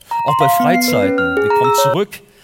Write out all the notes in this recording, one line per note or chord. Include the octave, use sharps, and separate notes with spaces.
A#5
C6
F5
B3
C7
B4
C#4
F6
G#4
A#5
E6
C#5